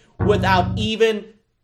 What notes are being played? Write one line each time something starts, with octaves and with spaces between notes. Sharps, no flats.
C2 F#2 A#2 F#3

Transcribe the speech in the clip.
without even